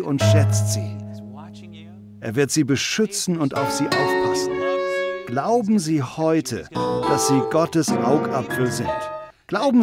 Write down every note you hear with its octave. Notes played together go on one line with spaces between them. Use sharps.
G#2 E5
C#4 D4 A4
F#3 F#4 A#5
C#5
B1 A3 B3
E4 G4 A4
G#2 C3 F#3 A#3 F4
F#1 F4 G#6
D#5 A5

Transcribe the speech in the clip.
und schätzt sie. Er wird sie beschützen und auf sie aufpassen. Glauben Sie heute, dass Sie Gottes Augapfel sind. Glauben